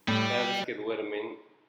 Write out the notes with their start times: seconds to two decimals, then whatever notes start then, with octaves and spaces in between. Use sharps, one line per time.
0.08 A2 G3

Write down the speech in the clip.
cada vez que duermen